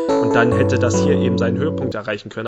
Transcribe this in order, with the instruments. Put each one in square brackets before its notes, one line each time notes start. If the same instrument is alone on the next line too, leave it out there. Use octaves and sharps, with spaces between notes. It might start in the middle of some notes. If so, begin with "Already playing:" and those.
Already playing: [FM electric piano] E4 B4
C#4 A4
A4
G2 C#5
F#3 B4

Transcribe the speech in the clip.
Und dann hätte das hier eben seinen Höhepunkt erreichen können.